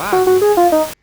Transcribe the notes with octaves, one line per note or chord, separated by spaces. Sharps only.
F#4
F#4
G#4
F4
D#4